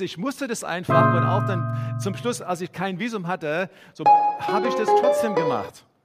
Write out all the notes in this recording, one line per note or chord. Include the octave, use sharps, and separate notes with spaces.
A#2 C#3 E5 C6 D#6 G6
G#5
F#4
C4
G#4
D5
B4